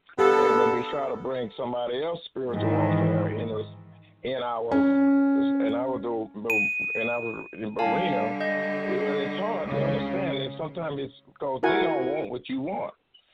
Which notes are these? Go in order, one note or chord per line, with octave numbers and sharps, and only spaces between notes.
D3 B3 G4 A4 F5
G#2 D#3 E3
C#4
D#7
D3 G3 F5 G#5 A5
D#5 G6
C#2 C#3
E4 F#4 A#4 F#5 G#5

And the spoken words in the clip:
And when we try to bring somebody else spiritual warfare in us in our in our in our arena, it, it's hard to understand. And sometimes it's because they don't want what you want,